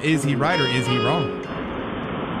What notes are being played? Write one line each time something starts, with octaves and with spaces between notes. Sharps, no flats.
C#3
C3
A#2
G#2
F#2 A#4
G#4